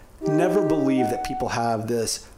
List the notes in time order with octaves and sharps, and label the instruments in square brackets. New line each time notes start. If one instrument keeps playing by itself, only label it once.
[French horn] D#4 [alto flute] G4
[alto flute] F#5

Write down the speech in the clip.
Never believe that people have this.